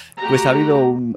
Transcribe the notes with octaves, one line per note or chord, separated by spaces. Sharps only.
A3 F#4 G4 A#5